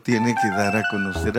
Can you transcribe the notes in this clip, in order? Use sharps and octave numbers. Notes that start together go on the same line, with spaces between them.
A5
G5
F5
E7
F#6
E2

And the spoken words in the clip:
tiene que dar a conocer